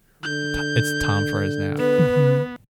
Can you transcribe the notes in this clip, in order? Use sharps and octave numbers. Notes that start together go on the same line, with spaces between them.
D3 G6
B3 B4